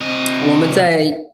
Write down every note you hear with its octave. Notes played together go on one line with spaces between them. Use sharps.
C3 D#5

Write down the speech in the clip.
我们在